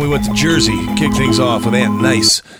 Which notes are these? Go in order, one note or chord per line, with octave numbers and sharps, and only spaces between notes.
G#3
G#2
E4
B3
G#3
G#2
E4
B3
G#3
G#2
E4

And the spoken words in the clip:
we went to Jersey, kick things off with Ant Nice